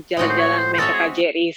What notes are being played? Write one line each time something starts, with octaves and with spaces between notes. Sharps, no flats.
A2 G#3 C4 F#4
C5
C#5
C5
C5
G#3 C4 F#4 A4 C#5 E5
G#4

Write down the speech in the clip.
jalan-jalan main ke KJRI